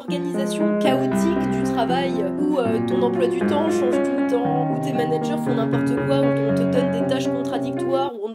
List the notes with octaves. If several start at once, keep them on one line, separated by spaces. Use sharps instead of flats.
F3
G#3
G#3
C3
C2
C3
C4
F3
C4
F#3
A#2
F#3
F4
G#2
F4
C#4
C#4
D#3
C3
D#3
A#3
C#3
C#3
C#3
C#4
F#2
C#4
C3
C#4
C3
F4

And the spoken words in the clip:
Organisation chaotique du travail où euh, ton emploi du temps change tout le temps, où tes managers font n'importe quoi, où on te donne des tâches contradictoires, où on te